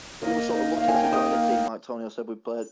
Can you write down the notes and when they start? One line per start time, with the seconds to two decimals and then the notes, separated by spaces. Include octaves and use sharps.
0.22 A#3 D#5
0.49 D#4
0.77 A#3 F5
0.88 G#5
0.94 G5
1.03 D#4
1.12 D#6
1.31 A#3